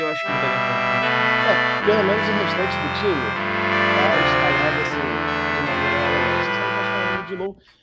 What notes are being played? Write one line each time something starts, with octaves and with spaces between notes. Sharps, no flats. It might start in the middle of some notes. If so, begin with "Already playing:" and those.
Already playing: E5
B2 G3
B2 A3 B4
D5
G2 E3 A3
D5
F2 C3 G3 C5
G2 F3 A3
D5
D2 C3 F3 D5
C5
E2 D3 A3
E5
F2 C3 F3 A3 C5
B4
A2 G3